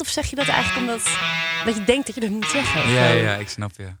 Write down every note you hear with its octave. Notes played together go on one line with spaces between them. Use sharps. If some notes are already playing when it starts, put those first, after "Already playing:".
D#3
E3
F#3
E3
F#3
E3
D#3
B2
C#3
B2